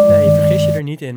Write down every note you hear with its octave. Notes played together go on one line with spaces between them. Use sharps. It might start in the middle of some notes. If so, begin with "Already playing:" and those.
Already playing: G#3 D5
G2
D#3